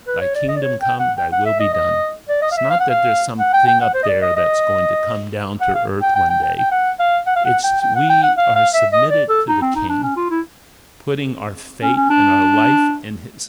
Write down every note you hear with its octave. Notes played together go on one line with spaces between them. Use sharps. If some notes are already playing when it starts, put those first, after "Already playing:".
B4
C#5
D5
D#5
D5
C#5
G5
F#5
G5
F#5
E5
D#5
D#5
D5
D#5
F5
E5
F5
F#5
F5
F#5
G5
G5
F#5
C5
D#5
D5
D#5
D#5
F#5
F5
G5
G5
G5
G5
G5
F#5
F5
F#5
F5
F#5
G5
G5
F#5
G5
F#5
F5
F5
E5
D#5
D5
A4
D#4
C4
D#4
D4
C#4
F4
E4
C#4
C#4
D4